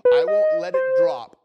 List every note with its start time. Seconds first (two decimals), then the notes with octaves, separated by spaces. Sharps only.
0.05 B4
0.28 D#5
0.74 C5